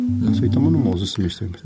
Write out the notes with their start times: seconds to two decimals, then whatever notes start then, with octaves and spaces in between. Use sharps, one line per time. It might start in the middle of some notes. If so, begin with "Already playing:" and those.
Already playing: B3
0.08 G2
0.27 G2 C#4
0.45 G2
0.51 B3
0.63 G2
0.77 B3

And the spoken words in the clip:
うん、そういったものもお勧めしております。